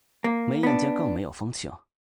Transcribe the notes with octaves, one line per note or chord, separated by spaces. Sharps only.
A#3
B3 D4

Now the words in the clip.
眉眼间更没有风情，